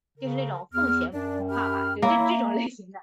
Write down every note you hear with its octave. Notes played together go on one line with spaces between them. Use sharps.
C#3 A#4
E2 F6
F#2 D4
G4 B5 F6
A#3 E4 C#5 B5
E5